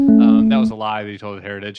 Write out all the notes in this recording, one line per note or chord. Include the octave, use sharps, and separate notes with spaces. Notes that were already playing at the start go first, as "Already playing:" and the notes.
Already playing: C#4
A3